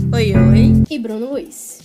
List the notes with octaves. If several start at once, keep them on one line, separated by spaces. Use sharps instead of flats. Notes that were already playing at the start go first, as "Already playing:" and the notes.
Already playing: F2 C3 E3 G3
G1 F2 C3 F3 A3